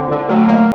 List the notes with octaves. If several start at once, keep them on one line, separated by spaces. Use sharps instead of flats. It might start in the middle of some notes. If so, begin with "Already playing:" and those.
Already playing: D3 C4
D3
F#3 A3
A#3